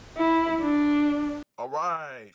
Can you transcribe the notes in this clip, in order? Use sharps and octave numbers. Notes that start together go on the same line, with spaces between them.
E4
D4